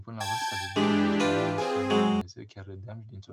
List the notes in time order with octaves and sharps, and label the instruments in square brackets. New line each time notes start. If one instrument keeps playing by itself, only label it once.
[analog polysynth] G5 A5 G#6
[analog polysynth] E3 D4 G4 [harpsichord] G#3
[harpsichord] F4 B4 D5
[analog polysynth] C4 G#4
[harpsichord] F#3 G#3